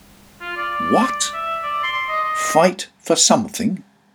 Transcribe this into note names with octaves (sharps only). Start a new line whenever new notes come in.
F4
D5
E5
D5
C6
D#5
D#5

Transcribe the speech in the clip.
What? Fight for something?